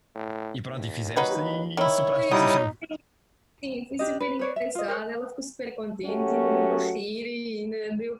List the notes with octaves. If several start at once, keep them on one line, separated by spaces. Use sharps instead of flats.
A2
D#2
F#3 D#4 B4
D#3 E4 C#5
F#3 G3 D#4 E4 D#6
D4 G4 D#5
B4
B4 C#5 D5
E5
F4 D#5
A#4 C5 C#5
F#2 F#3 A3 C#4 F#4 G4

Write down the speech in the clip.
E pronto, e fizeste e, e superaste o desafio. Sim, foi super engraçado, ela ficou super contente, ainda deu para rir e ainda deu